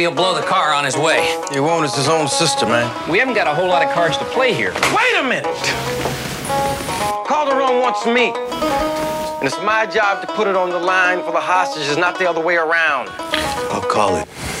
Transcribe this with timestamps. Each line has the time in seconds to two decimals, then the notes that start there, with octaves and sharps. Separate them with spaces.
0.17 A#3
0.42 F#3
0.93 D#3
1.12 F#3
1.17 E3
1.43 F#3
1.69 G#3
1.93 A#3
2.07 B3
2.19 C#4
2.32 C#4
2.45 C#4
2.57 C#4
2.70 D#4
2.83 E4
2.91 F#4
2.96 E4
3.11 E4
3.28 E4
3.46 F#4
3.72 C#4
3.96 D#4
4.08 C#4
4.21 B3
4.34 D#3
5.44 E3
5.48 F#3
5.61 F#3
5.74 A#3
5.86 B3
6.49 C#4
6.88 F#3
7.00 G#3
7.25 F#3
7.50 E3
7.67 E3
7.84 G#3
8.01 A#3
8.18 A#3
8.35 B3
8.52 E4
8.62 D#4
8.71 C#4
8.80 D#4
9.52 E4
10.03 F#4
10.28 E4
10.54 E4
10.70 F#4
10.83 D#4
10.87 E4
11.04 D#4
11.55 C#4
11.72 D#4
11.89 E4
12.06 E4
12.15 F#4
12.24 E4
13.06 F#4
13.19 E4
13.32 D#4
13.45 C#4
13.57 B3
13.70 A#3
13.82 B3
13.95 G#3
14.08 G#3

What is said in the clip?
he'll blow the car on his way. He won't. It's his own sister, man. We haven't got a whole lot of cards to play here. Wait a minute! Calderone wants me. And it's my job to put it on the line for the hostages, not the other way around. I'll call it